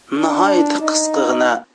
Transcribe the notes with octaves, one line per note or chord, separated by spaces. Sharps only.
D4
D#4